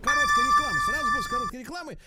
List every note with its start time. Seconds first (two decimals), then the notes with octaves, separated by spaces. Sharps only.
0.07 D6 A6